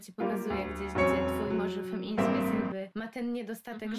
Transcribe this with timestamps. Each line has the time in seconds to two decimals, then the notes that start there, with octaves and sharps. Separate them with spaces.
0.20 G3 A#3 F4
0.50 D2
0.95 E1 F#3 C4 C#4 C#5 C#7
1.50 F#3
2.18 A1 G2 A#3 C4 E5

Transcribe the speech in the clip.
ci pokazuje gdzieś, gdzie twój może feminizm jest jakby, ma ten niedostatek, mhm.